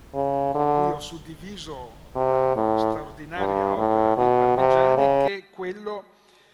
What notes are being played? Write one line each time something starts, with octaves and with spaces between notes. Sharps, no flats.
C#3
D3
C3
A2
G2
A2
B2
C3
C#3